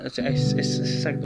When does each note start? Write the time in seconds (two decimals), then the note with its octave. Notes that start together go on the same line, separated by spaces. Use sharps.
0.20 B3
0.29 D3
0.37 B2
0.46 G3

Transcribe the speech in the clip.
es, exacto.